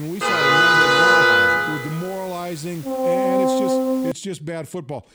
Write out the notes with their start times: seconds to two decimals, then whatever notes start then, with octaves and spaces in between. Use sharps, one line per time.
0.22 A#2 G#4 B4
2.85 C4